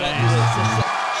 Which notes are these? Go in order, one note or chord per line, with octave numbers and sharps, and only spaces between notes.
A#2
A2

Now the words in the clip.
out to the, sh- sh-